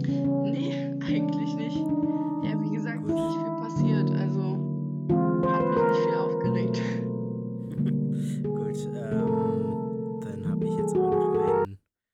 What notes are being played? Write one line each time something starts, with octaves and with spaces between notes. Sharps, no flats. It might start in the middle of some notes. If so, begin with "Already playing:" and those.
Already playing: C#3 E3 G3 B3
C#4
C#4
E3 G#3 C4 D4
D#4
D4
D#4
D#3 G#3 B3
E4
D3 F#3 A#3
E3 G#3 C4 F4
C5
B4
A#4
B2 F#3 A3
D3 G3 A#3
G#4
C3 F3 A3 C4 A4
A#4
A4
E3 G3 A#3
A4
G#4
F#4
G#4
A4
A#4